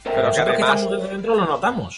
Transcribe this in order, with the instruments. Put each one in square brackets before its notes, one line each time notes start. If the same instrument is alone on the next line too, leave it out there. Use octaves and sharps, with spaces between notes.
[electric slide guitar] A4 A#4 C5 E5 G5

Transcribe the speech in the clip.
pero, que, además, que estamos desde dentro lo notamos.